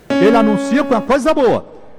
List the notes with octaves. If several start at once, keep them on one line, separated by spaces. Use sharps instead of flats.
C#4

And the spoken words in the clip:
Que ele anuncia com uma coisa boa.